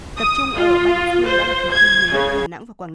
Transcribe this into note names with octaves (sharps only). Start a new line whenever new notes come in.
D#6
F4
C5
G#6
C#3